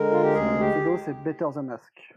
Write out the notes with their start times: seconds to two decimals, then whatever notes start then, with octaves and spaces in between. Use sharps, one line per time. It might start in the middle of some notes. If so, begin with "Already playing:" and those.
Already playing: D3 G#3 A#4
0.11 F4
0.22 G4
0.33 D2 G#4
0.60 G4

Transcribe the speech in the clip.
Son pseudo, c'est Better the Mask.